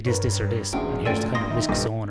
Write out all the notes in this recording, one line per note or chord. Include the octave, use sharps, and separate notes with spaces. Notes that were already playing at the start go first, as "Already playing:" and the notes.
G2 A#4 B4 C#5
F1 E2 G#3 C#4 D4 F#4 G#4 G5
G2 A3 C#4 F4 A4 D5 G5 G#5
A#3 C6 D#6 A#6
D#3 D#4 E4
A#1 G2 F3 A4 D#5 D6